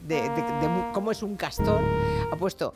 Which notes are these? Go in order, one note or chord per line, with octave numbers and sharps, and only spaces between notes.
A#3
D1 G#2 G#3 A#4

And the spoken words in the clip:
de, de- de cómo es un castor, ha puesto